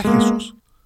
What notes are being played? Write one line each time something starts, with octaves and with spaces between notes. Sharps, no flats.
G#3 A#3 B3